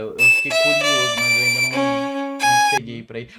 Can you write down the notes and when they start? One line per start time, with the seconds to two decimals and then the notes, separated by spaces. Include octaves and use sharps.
0.20 E7
0.51 E5
0.83 D5
1.20 D7
1.73 C#4
2.40 G#5